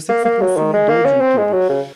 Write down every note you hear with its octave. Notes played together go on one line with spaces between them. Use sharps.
A#3
A#3
F#3
D#3
G#3
A#3
C#4
C4
G#3
F#3
C#3